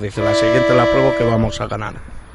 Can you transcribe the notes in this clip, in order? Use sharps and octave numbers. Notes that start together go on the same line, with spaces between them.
E4 D5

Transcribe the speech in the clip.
Dice, la siguiente la pruebo que vamos a ganar.